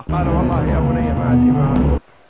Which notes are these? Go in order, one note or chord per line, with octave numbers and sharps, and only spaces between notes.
D#2
C2
B2
D#2
C#2
A#3
D#2
B2
B3
D3
D#1
C#2